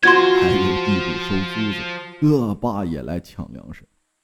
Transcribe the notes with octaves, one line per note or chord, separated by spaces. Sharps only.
F3 F4 F#4 C5 F5 C6 G#6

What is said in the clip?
还有地主收租子、恶霸也来抢粮食，